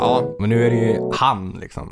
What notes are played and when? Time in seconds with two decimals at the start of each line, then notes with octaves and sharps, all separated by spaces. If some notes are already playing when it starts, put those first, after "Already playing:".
Already playing: A2 E3 G#3 B3 B4
0.51 B2 F#3 A3 A#4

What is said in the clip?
Ja, Men nu är det ju han liksom.